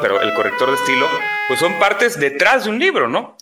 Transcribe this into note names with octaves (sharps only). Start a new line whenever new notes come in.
E5
B4
G#4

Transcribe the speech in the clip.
pero el corrector de estilo, pues son partes detrás de un libro, ¿no?